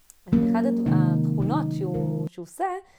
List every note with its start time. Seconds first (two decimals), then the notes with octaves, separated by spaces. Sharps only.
0.32 F#3 A#3 C#4
0.86 C3 D#3 G#3 D#4
1.40 C#3 F#3 A#3 D#4
1.94 D#3 G#3 D#4 A#4